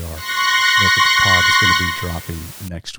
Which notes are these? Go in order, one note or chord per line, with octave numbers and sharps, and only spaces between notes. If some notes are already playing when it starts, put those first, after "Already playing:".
C6 C#6 F#6 A#6